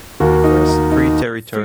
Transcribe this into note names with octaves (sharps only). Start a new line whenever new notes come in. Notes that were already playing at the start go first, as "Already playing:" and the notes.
D#2 D#3 A#3 F#4
D#4
D#4
D#4